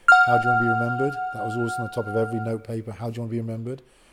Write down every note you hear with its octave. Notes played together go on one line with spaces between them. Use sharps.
F#5 F6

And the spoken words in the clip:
"How do you want to be remembered?" That was always on the top of every note paper. How do you want to be remembered?